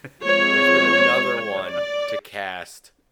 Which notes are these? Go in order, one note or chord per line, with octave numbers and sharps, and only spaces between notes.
F3 G#3 C4 C#5
D5